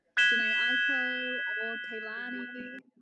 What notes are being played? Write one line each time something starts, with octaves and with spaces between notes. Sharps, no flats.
F#6 G#6 B6 E7 G7